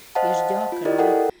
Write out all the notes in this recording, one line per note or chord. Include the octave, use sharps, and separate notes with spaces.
C5 D#5 F5 F#5 A5
F4
E4 G4 A#4 D5 D#5
A4 A#4 F#5 G5